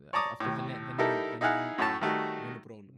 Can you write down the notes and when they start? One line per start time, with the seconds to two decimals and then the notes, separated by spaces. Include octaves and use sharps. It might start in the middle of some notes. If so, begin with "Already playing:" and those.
0.13 C#5 D5 A5 A#5 D6 D#6
0.40 D#2 A2
0.98 G3 D#4 E4 G4 A4 A#4
1.41 D#4 E4 G#4 F5 F#5 G#5
1.78 F#2 A2 A3 C#5 A5
2.01 D#3 G3 A3 D#4 F#4